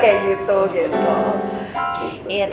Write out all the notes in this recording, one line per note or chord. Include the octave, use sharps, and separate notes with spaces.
F5 B5 C#6 G#6
G3 G#3 C4 F#4 A4 E5
F5 G5 B5 C6 E6 F6